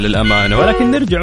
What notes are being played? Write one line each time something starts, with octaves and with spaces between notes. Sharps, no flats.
F#6 C7
F#4 A#4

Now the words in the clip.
للأمانة. ولكن نرجع